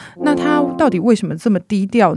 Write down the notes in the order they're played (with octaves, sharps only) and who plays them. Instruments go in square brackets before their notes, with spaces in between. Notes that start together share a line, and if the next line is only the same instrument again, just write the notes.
[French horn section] F2 F3 C4 F4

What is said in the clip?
那他到底为什么这么低调？